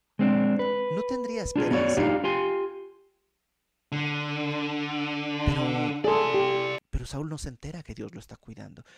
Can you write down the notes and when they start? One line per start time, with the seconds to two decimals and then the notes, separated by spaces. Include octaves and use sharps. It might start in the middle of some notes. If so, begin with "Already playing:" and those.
0.19 G#3 C4 D4
0.59 B4
1.56 D4 F4 G#4
1.71 B3 E4 F#4 C#5 D5
1.97 D4 D#4 F4 G4
2.24 F4 G4 G#5 C6
3.92 D3
6.04 G#4 A4 D5 C6
6.34 G4